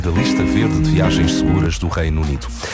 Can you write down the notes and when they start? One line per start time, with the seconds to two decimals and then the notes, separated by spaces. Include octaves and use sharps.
0.16 G3 C4 D#4
0.60 D#3
1.04 G3 C4 D#4
1.47 D#3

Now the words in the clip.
da lista verde de viagens seguras do Reino Unido.